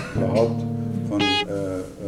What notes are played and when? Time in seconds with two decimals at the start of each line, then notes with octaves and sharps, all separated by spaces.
0.15 A2 D3 A#3
1.21 G#4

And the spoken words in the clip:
überhaupt von äh, äh